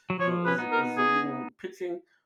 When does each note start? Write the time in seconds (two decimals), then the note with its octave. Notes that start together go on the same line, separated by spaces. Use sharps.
0.10 F#3
0.19 F3 C#5
0.46 C#4 B4
0.58 B3 D#4
0.72 A#4
0.97 G#4